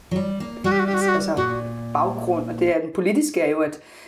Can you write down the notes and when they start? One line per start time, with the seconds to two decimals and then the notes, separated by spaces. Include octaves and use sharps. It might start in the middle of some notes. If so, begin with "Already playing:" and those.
0.11 F#3
0.16 G3
0.40 A#3
0.64 G3 F#4
0.72 G4
0.79 F#4
0.87 G4
0.94 F#4
1.02 G4
1.08 F#4
1.36 A#2 F#4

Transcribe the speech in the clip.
altså, altså baggrund, og det er den politiske er jo, at,